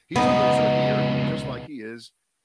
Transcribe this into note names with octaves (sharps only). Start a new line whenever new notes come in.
C#2 B2 B3 D#4